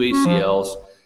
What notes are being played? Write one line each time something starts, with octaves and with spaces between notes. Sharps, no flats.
C#4
F3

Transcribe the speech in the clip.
ACLs.